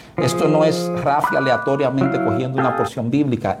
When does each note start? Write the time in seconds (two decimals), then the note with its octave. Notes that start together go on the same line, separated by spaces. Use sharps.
0.18 F3 G#4
1.24 B5 D6 D#6 F#6
2.01 F#3 E4 F5
2.58 G4 A4 F5 G#5 D#6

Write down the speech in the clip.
Esto no es Rafi aleatoriamente cogiendo una porción bíblica.